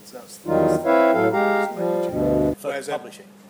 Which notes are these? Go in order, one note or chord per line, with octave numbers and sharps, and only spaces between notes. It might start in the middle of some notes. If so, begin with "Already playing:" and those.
E2 D#3 F#3 G3 D#4 F4
C4 E4 B4 C#5 E5 F5
A2 F#3 A4 F5
G#3 G4 F5 A#5
F3 G3
D2 G2 B2